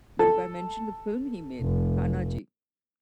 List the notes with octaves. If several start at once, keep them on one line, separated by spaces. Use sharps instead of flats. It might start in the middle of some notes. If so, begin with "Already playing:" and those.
A4
F1